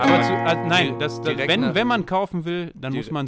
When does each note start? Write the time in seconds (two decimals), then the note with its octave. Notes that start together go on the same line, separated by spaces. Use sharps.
0.04 A#2 C#4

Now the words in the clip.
aber zu, äh, nein, das, das, wenn, nach- wenn man kaufen will, dann muss man